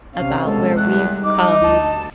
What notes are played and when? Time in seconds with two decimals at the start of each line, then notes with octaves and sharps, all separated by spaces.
0.14 C3 C#4 F5
0.45 B2 G#3 A4
0.77 E2 G3 F#6
1.24 D#4 D#5 D6
1.63 D2 A5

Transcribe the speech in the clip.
about where we've come